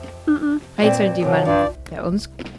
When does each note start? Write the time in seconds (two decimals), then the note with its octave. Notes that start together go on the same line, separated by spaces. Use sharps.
0.80 G2 A#2 C4
1.20 F#2 A2 C3 F3 F#3
1.45 G2 F3 D5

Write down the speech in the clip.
Mhm. Brezeln, die man bei uns